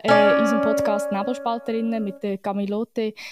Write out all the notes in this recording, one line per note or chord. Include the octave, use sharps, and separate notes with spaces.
C#4 D5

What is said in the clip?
äh, in unserem Podcast Nebelspalterinnen mit der Camilote